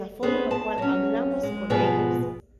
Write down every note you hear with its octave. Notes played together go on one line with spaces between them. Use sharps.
B3 G#4 B4 C5
A5
F#3 C#4
G#3
G#2 B2 F3 B3 G#4 B4